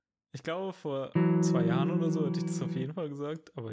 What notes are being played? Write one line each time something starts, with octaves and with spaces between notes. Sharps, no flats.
E3 F#3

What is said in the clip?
Ich glaube, vor zwei Jahren oder so hätte ich das auf jeden Fall gesagt, aber